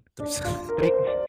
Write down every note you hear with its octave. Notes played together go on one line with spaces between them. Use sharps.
D4
F4
A#4
C5
C5
D5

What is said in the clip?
Trips. trik